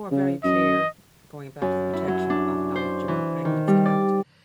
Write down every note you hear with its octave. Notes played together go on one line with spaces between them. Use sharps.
C#3
F#2 D#5
F#2
E4
F#3
D4
C5
E3
D#3
G3
D5